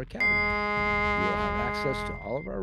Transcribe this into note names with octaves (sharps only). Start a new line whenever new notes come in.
G#3 C7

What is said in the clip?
academy. You will have access to all of our